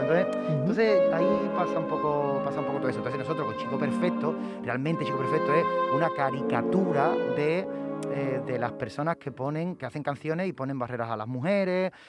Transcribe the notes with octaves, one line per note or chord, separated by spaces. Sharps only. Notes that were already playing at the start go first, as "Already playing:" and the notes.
Already playing: D3 G3 B3 D4 D#5
E3 G#3 C#4 C#5
C5
C5
C5
D#3 G#3 C4 C#5
C#5
C5
G3 A#3 D4
F3 G#3 C4 C5
D3 F3 A#3 C#4
B4
D#3 G#3 C#4